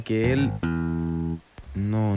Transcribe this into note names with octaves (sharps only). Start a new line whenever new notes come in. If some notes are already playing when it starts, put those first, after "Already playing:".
E1
G#1
E2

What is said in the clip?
que él no,